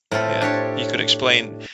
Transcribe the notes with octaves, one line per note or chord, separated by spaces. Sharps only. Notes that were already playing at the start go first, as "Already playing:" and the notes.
A2 C4 F4 A4 B5
D4 G4 C#5 A5